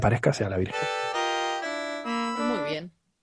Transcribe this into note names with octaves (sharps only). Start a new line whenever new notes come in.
G4 A4 B4 D5
F4 G4 A#4 D#5
D4 E4
A#3 B5 E6
D4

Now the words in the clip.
parezca sea la Virgen. Pues muy bien.